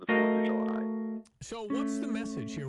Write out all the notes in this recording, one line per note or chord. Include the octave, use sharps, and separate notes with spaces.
A3 F#4 A4 A#4 D#5 F5
A3 C#4